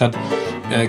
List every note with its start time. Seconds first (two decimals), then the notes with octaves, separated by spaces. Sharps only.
0.13 A2 C#3 E3 F#3 G3
0.30 G4 A4 A#4 D5 E5 F#5
0.44 F#2 D#3 F#3 B3
0.64 A2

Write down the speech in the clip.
hat, äh,